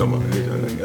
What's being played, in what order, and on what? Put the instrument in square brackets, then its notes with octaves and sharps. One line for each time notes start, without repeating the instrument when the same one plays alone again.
[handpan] B2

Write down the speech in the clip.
nummer. Ikke?